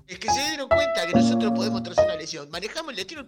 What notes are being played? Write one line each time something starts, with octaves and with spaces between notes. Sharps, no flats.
G#5
E5
A#2 A#3 C#4
D#5